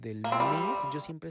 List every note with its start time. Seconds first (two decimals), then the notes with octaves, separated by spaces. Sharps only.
0.24 A#3
0.32 C4
0.40 G3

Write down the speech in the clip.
del mes yo siempre